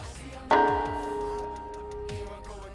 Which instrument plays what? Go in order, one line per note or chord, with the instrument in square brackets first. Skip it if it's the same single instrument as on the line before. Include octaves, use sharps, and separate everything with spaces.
[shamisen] D3 E4 [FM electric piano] G#4 [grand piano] A#5 G6